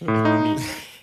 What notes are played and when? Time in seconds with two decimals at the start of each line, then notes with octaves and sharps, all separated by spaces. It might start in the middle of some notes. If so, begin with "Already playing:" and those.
0.08 A2
0.25 D#4